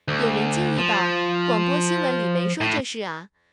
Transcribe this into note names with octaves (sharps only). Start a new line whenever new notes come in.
D2
F3
A2